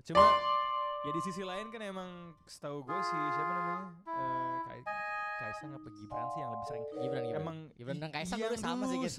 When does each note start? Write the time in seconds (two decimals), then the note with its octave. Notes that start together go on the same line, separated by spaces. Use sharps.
0.15 D5 C6
2.88 F4 G#4
4.06 E4
4.86 D#5 G#5
5.61 D#4
6.10 D5 D#5 F5 F#5 G#5 C6
6.67 A4 D5
6.92 D#4 A#4 B4 C#5 D5 F#5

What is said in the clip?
Cuma ya di sisi lain kan emang setahu gue si siapa namanya eh Kai Kaisang apa Gibran sih yang lebih sering Gibran, Gibran. emang Gibran dan Kaisang yang sama sih dulu gitu.